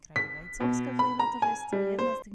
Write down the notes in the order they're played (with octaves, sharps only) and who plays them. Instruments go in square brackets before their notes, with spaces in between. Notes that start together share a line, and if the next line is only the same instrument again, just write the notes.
[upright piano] B6
B2
B5
A#5
G#5
G3
C5